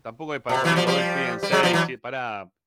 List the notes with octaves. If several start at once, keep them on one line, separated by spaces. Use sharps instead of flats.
B2
C3
E3 F#3
F3 G3
F3 G3
G3
F#3 G#3
F3 G3
E3 F#3